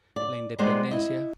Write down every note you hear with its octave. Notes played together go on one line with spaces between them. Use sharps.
D5
G3 G#3 B3 D#4 C5 D5
E4 D#5